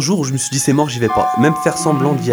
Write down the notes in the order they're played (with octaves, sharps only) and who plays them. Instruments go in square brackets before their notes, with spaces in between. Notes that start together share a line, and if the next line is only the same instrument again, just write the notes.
[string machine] G#5 A6
[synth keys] F#5 C6 D6
[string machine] E3 F3 D#4